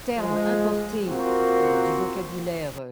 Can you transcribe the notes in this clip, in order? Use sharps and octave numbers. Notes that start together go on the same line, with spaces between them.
F3 G#3
A#3 C4 F4 F#4 A#4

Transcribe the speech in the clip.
termes importés du vocabulaire